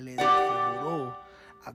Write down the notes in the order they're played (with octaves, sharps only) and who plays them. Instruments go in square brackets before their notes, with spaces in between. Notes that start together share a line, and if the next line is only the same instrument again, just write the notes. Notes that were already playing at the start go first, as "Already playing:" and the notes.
[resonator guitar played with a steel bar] G4 D5 F#5